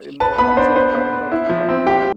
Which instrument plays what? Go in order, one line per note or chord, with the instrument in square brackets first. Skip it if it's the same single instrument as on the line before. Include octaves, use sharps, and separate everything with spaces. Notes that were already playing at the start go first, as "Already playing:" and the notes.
[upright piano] B4 [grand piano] A5
[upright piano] B3 [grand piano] B5
[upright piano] D4 [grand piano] C5
[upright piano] B4 [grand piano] C5
[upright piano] B3
B4
E4
F3
C4
[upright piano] G4 [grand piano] G5